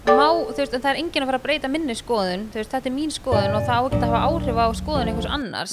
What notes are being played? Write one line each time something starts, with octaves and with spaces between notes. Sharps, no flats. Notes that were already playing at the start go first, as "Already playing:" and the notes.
A4 D5 G5 D6
F#2 A2 C3 D5 G#5
A#1 D#2 A#2 F#3 D4
D3 F3